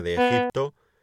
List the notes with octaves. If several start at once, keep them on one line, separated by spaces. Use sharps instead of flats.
B3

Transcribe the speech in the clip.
de Egipto,